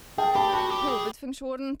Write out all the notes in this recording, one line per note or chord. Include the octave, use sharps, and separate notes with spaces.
G#4 G5 A5
G4 A5 B5
F#4 A5 B5
G4
G#4